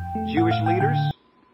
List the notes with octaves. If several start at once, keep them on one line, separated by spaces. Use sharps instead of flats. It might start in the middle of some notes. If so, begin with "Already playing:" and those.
Already playing: F2 G5
A3
A2 F#5
F5
A2
G5
D3 G5